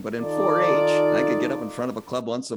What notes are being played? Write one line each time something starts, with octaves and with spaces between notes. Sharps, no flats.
D#3 D#4 F4 A4 D5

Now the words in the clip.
But in 4 H, I could get up in front of a club once a